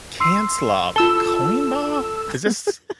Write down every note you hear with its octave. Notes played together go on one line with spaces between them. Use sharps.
C6 E6 C7
F4 A4 E6 E7 G7